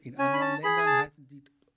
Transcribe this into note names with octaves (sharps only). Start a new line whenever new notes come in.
C#4 G#5
B5
A5
G#4 B5
G#5
A5